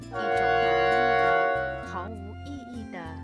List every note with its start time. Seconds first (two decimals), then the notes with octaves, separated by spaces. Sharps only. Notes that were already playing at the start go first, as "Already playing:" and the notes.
0.13 F4 A#4 C#5 F5 F#5